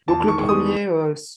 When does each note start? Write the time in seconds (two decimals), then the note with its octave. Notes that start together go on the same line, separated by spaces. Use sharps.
0.08 E2 A5
0.24 D#3 C#6
0.39 G#3 C#6
0.49 D#6
0.54 B3